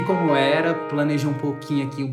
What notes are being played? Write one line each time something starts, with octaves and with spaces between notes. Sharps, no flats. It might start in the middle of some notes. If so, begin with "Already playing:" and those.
Already playing: A#4
G#4
D#4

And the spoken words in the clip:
como era, planejei um pouquinho aqui, um